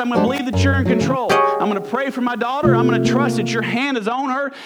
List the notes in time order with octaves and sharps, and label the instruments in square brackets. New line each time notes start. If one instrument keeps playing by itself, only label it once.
[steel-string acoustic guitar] G#3 D4 G4 C5 F#5 A5
F#5
F#2
F#3 A3
C#3 E3
[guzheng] G4 G#4 A#4 C#5 D#5 F#5
[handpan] C3 A3 F4
A#3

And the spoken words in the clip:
I'm going to believe that you're in control. I'm going to pray for my daughter. I'm going to trust that your hand is on her.